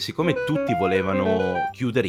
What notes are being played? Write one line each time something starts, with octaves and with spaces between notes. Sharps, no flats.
C4
B4
C#4
F5
B4
C4
A3
B4
G5